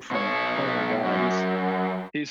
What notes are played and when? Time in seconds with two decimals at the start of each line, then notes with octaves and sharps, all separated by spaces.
0.11 B2 C#5
1.04 F#2